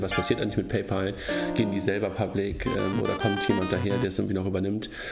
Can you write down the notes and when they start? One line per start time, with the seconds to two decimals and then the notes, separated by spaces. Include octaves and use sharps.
0.11 D5 F5 G#5 D6 G6 C7
1.29 F3 D4 D#4 D5
2.66 C4
2.79 D4
2.93 A#2
3.05 D4
3.20 G4
3.36 G4
3.50 A#3
3.61 D#4
3.75 B2
3.90 B2